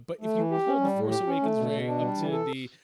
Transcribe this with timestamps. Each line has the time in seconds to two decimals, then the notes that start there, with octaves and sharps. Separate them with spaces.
0.21 A3
0.36 E3
0.51 G4
0.67 C#4
0.81 G3
0.96 A2
1.11 G4
1.27 C#4
1.42 A3
1.57 B2
1.72 B2
1.87 D4
2.02 G3
2.17 E3
2.32 A4